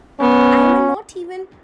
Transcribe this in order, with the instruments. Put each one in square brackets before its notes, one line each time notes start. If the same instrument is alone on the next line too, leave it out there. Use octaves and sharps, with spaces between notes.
[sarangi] B3 [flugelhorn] C#4